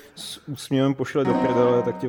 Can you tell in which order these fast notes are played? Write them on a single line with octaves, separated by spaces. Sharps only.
F#3 C4 D#4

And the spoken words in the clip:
s úsměvem pošle do prdele, tak tě